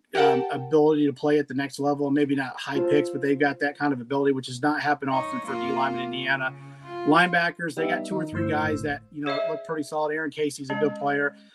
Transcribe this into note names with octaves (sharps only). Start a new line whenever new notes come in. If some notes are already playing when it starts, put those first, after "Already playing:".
G4 A#4 F#5 G5 A5
F4 A4 C5
D#4 C#5
A#3 F4
C#3
F4
G3 B3 D#4 G4 E5
D#3 D#4
G1 A2 C5 C6 E6
G#4 C#5 D#5 E5
G#3 C#4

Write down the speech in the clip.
um, ability to play at the next level. Maybe not high picks, but they've got that kind of ability, which has not happened often for D line in Indiana. Linebackers, they got two or three guys that you know look pretty solid. Aaron Casey's a good player,